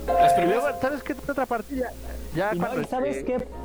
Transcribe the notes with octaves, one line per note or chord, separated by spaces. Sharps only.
C5 F5